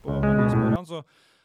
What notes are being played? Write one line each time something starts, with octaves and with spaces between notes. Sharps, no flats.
C#2
G#3
B2
A2